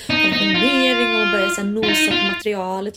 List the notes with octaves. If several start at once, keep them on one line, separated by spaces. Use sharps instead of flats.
D#4
D#4
F4
F4
D#4
F4